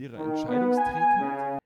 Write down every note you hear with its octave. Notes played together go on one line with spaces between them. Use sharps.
D#3
B3
G#5
C#3